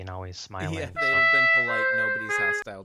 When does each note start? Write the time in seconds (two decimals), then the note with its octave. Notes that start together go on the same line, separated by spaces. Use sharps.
0.98 E5
1.69 C5
2.29 G#4